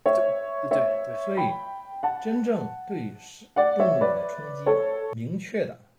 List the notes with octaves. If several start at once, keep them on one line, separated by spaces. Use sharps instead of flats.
C#5 E5
C#5 E5
G5 B5
F#5 A5
D5 F#5
C#5 E5
B4 D5
A4 C#5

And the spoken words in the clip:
就对对，所以，真正对是动物的冲击明确的